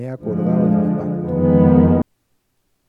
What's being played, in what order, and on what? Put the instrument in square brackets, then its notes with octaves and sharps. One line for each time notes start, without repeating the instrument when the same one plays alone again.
[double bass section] F2 D3 F3 G#3
F2 D#3 G#3 B3